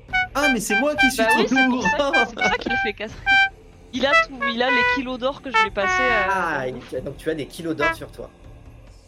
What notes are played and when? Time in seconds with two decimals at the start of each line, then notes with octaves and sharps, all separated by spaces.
0.13 F#5
0.43 G5
0.71 G5
0.99 G5
1.27 A5
1.56 G5
1.84 A5
2.13 G5
2.41 F#5
2.69 G5
3.27 G5
4.12 E5
4.41 C#5
4.68 B4
5.54 A4
5.83 F#4
7.81 E4